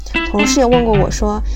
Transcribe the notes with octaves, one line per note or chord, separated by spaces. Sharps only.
E4
D4
C4
E3
D3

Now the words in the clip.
同事也问过我说